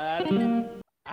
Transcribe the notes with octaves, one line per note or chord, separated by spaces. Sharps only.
F#4
D#4
G3
A#3